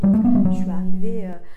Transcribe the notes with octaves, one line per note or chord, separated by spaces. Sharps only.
G3
A3
B3
G3
F#3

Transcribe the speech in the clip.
Donc suis arrivée euh,